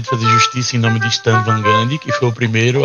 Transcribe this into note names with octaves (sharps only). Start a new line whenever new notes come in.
C5
A4
G4
G4
F#4
A4
C5
D5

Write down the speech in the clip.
de fazer justiça em nome de Stan Van Gundy, que foi o primeiro